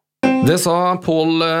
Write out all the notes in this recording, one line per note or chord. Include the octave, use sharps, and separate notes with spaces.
C4